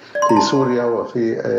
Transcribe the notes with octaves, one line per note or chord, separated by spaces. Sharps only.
D5
C6
A#5
A5